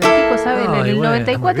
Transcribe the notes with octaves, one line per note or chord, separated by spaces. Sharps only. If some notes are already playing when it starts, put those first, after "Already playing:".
A#3 E4 A4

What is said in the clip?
El tipo sabe No, en y el bueno, 94.